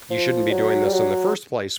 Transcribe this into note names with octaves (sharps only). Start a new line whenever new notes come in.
F3
F#3
G3
F#3